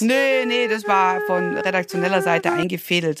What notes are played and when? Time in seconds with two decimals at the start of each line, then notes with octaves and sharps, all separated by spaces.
0.12 B4
0.29 A4
0.83 G#4
1.91 G4
2.44 F4